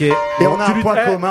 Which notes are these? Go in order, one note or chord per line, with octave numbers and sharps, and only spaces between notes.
D5 A#5 C6 F6